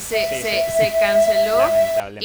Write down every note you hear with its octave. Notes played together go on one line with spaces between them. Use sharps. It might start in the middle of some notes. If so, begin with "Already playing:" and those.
E5